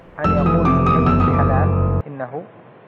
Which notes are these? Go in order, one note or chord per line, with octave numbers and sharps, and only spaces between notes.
F1 E6
E3 D#6
C3 D6
E2 D#6
F#1 E6
D#6
F#1
D6